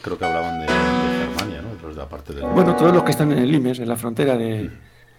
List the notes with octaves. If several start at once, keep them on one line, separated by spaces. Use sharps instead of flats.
F#5
E3 F#3 B3 E4 B4
A#2 B3 C#4 D4 F#4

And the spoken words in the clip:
creo que hablaban de, Germania, ¿no? De la parte del norte. Bueno, todos los que están en el Limes, en la frontera de, mm.